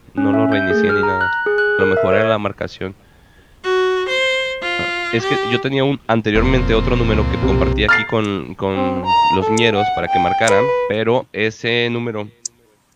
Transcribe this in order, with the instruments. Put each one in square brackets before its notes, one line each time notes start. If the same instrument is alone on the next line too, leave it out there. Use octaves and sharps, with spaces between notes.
[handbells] C#4
E5
G6
G#4
F6
A#5
F#6
G#4
F#6
A#4
E5
C#5
[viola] F#4
C5
F4
G4
[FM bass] E1 [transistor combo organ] F2 A#2 C4
[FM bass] C#2
[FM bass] B1 [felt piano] C3
[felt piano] F6 A6 C7
[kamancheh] C4
A#5
A4
F#5
G5
B4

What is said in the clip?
No lo reinicié Mm. ni nada. A lo mejor era la marcación. Es que yo tenía un, anteriormente otro número que compartí aquí con, con los ñeros para que marcaran, pero ese número